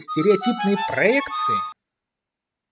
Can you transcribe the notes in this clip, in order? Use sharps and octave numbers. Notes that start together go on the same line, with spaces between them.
D#6
E6
E6
F#5
G#5
A5
A5
C#6
D#6